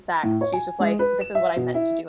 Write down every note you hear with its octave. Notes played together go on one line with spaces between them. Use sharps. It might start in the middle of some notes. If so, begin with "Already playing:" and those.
A2
C#5
G#5
G#3
B4
E7
E5
B2
E4